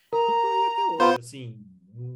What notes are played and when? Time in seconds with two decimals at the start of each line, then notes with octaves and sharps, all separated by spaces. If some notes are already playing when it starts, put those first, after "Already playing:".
0.13 A#4 A#5
1.00 B3 F4 C5 G6